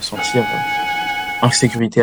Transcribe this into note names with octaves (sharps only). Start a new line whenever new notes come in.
F#5 G#5